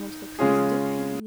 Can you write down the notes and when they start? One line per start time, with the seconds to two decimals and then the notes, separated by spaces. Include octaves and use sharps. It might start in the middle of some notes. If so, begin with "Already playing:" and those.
Already playing: D#4
0.39 C#3 G#3 C#4 F4 G#4